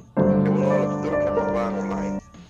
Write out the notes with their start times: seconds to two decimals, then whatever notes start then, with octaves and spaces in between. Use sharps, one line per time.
0.17 G2 D3 F#3 A3 C5
0.61 C5
0.70 D5
1.12 D5
1.37 A#4